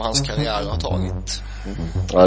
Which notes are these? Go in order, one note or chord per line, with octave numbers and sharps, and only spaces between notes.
C#3
D3
D3
E2
F#2
E2
F#2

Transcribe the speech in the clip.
hans karriär har tagit. Mm. Ja,